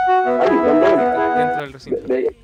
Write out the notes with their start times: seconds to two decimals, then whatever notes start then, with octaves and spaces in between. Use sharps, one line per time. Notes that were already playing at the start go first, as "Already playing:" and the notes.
Already playing: F#5
0.08 F#4
0.26 B3 E5
0.44 E4 G#4
0.62 B3
0.80 E4 G#4
0.97 B3 F#5
1.16 E4 G#4
1.34 B3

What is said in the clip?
ahí, dando vueltas. Dentro del recinto.